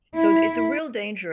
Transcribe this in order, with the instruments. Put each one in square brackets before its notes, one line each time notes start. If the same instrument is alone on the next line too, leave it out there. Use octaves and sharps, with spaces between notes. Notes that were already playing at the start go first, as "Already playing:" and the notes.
[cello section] E4